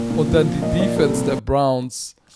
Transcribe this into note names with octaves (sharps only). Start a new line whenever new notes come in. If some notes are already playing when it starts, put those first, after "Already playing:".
Already playing: A#2
A#2
F3
F3
A#2 D#5
A#2 D5
G3 A4
C3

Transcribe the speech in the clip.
Und dann die Defense der Browns.